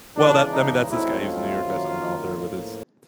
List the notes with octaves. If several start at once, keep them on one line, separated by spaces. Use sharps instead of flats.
E2 C#3 E3 G#3 D4
D#4
D#2 D#3 F#3 A3 C4 E4
F4
F#2 D#3 F#3 A#3
A2 F3 A#3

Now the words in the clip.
Well, that I mean, that's this guy. He was a New York bestselling author with his